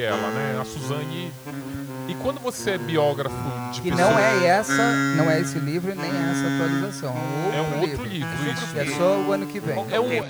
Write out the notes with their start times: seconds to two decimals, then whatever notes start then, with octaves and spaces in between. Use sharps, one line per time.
0.10 A2
0.80 C3
1.46 D3
1.52 C#3
1.62 C3
1.69 C#3
1.87 C3
2.57 A#2
2.66 B2
2.77 A#2
3.27 B2
3.90 B2
3.98 C3
4.69 C#3
5.97 D3
6.09 C#3
7.15 D#3
8.21 E3
8.86 C#3
8.91 D3
9.62 A2
9.97 A2
10.06 A#2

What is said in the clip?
ela, né? A Suzane. E quando você é biógrafo de Que pessoas. não é essa, não é esse livro nem essa atualização. É um outro É um livro. outro livro, É sobre isso. é só o ano que vem. Qual que É é o um, tema?